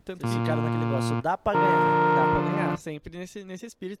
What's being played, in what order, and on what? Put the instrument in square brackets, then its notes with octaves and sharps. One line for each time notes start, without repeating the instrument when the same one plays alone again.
[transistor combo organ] A#2
[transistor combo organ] D3 F3 [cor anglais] A#4